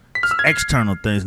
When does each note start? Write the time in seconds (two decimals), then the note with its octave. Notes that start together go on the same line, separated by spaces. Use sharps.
0.15 B6
0.23 F6
0.31 E6
0.39 G#6
0.47 C7